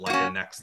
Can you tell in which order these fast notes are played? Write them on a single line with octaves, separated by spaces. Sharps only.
A#3 F#4 C#4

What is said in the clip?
like a next